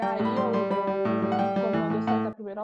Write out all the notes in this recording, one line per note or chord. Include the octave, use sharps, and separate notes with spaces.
G3 G5
A2
B5
G3 C6
G3 C6
G3 B5
G3
A2
G3
F#5
G3 G5
G3
E3
A2
A2 F#5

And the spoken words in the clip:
aí eu, eu como não deu certo a primeira